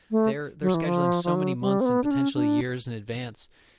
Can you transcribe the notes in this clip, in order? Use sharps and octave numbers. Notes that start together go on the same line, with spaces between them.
A3
F#3
E3
F3
F3
F#3
G3
C4
B3
D4
C#4
D4